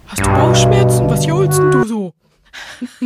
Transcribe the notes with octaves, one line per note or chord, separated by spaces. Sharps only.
A#1 G2 B2
D3
F#4